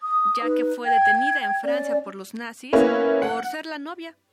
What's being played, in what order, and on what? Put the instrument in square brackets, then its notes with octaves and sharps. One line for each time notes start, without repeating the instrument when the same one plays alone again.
[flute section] D#6
D#4 B4
G5 G#6
C#4 D5
[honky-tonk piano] A#3 B3 C#4 E4
F#5